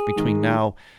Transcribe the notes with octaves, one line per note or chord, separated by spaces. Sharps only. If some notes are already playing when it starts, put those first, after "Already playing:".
Already playing: G#4
G#2 D#3 G#3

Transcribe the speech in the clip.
between now